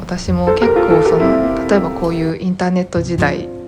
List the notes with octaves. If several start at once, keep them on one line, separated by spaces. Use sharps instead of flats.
A4 C5
G4 A#4
F4 A4
F4 A4
G4 A#4
C4 E4